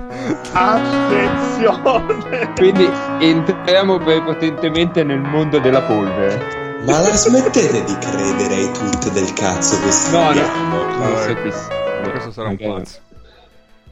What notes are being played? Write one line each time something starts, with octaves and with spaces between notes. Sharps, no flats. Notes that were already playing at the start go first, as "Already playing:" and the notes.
Already playing: B3
B2
B1
B2
B1 B3
B2 C#4
B1 C#4
E3 B3
A1 C#4
A1 B3
A1 B3
A1 C#4
D#4
E3 E4
A1 G#4
E3 B4
A2 D#4
E3 B3
A1 C#4
A1 C#4
A1
E3
A1
A1
A1
E3
D#4
A1 E4
E3
B4
A1
E3 D#5
A1
A1
E3
D#2
D#2
D#2
D#5
E3 E5
E3 D#5
D#2 C#5
C#3 B4
D#2 A4
C#3
C#3
E3
B2 G#4
B2
E2
B2
E2
B2
E2 C#4
E2
B3
E2
B2 B3
E2
B3
E2
A2 C#4
A2 D#4
E3 D#4
E3 C#4
A1 D#4
C#4
A1 D#4
A1 C#4
E3 D#4
A1 E4
E3 E4
A1 F#4
G#4
A2 F#4
A1 G#4
E3 A4
G#2 B4
A1 D#5
A1 C#5
G#2 B4
A1 A4